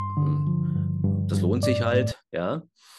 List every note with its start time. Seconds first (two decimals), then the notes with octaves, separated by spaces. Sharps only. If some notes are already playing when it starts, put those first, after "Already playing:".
Already playing: G2 C6
0.17 D3
0.47 F3
0.76 G2
1.04 G2
1.34 G2
1.63 A2 D5
1.93 A2